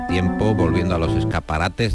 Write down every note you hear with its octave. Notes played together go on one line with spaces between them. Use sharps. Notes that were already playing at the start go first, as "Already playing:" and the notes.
Already playing: B3 A6
C4
F#3
A2
E4
G3
E3
A2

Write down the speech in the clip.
tiempo volviendo a los escaparates